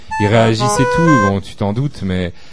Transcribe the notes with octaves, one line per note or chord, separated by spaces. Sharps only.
A5
F#3
G#3
B4
C5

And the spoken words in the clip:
ils réagissent et tout. Bon, tu t'en doutes, mais